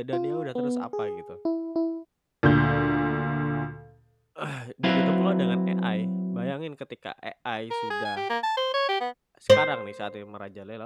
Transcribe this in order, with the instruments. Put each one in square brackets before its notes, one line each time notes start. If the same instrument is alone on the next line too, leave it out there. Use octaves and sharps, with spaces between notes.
[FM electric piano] F4
B3
G#4
E4
E4
[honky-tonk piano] D2 A#2 G6
[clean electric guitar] F#3 C4 E4 F#4 B4 F5
[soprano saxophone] A#4
G#4
G#5
G4
A#3
A5
C5
C#5
G4
B3
[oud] C5